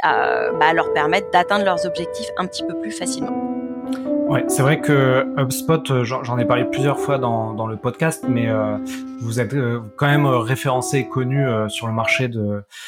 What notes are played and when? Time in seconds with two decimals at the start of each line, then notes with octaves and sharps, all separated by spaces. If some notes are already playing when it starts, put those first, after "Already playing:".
0.09 A4
0.17 B4
0.24 A4
0.31 B4
0.40 A4
0.47 B4
0.54 A4
0.61 B4
0.70 A4
0.77 B4
0.85 A4
0.92 B4
1.00 A4
1.35 B4
1.55 D5
1.76 D5
1.97 B4
2.59 E4
3.02 C4
3.22 B3
3.84 C4
4.05 D4
4.26 E4
4.48 F#4
4.79 D4
5.10 C4
6.35 D4
6.56 E4
6.76 F#4
6.98 G4
8.23 C4
10.10 E4
10.72 F#4
11.35 E5
11.98 E5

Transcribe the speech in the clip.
bah, leur permettre d'atteindre leurs objectifs un petit peu plus facilement. Ouais, c'est vrai que HubSpot, euh, j'en ai parlé plusieurs fois dans, dans le podcast, mais euh, vous êtes euh, quand même référencé et connu sur le marché de,